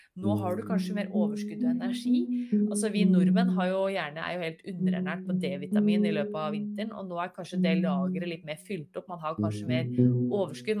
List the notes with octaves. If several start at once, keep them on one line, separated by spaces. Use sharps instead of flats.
G#2
F#3
G#3
B3
B3
G#3
F#3
F#3
F#3
G#3
F#3
G#2
B2
B2